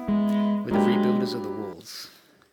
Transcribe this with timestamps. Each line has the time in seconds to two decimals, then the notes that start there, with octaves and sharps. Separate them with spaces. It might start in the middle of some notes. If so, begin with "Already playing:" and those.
Already playing: B3 E4
0.08 G#3
0.71 F#3 G#3 A#3 D4 G4 B4